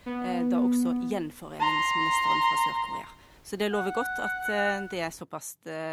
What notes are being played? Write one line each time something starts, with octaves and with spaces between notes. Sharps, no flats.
B3
A#5 C6
F#5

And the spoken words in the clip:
Eh, da også gjenforeningsministeren fra Sør-Korea. Så det lover godt at eh, det er såpass